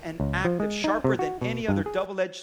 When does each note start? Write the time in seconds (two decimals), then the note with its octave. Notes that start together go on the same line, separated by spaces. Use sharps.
0.20 C#2
0.45 F3
0.60 G#3
0.84 D#4
1.04 C3
1.19 F#4
1.41 B2
1.69 G2
1.86 G#4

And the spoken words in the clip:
and active, sharper than any other double-edged